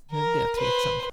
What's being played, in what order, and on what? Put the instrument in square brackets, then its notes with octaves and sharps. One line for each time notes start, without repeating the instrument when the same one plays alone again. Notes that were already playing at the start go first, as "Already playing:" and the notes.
[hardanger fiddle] A#4
B4 C5